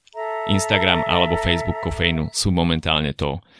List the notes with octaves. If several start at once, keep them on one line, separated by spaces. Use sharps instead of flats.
A4 E5 A#5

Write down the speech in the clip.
Instagram alebo Facebook kofeínu sú momentálne to